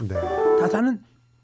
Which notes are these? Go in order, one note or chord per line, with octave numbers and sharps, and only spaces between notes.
D5
F#4
G4
A4
E4